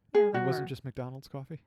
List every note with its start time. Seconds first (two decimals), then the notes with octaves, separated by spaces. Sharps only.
0.15 G#4
0.34 F#4